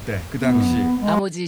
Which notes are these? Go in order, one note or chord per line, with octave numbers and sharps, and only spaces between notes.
B3
G#3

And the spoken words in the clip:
때그 당시 나머지